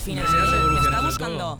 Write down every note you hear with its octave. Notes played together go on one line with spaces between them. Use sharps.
C2 E6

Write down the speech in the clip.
final, No ¿eh? Me está buscando.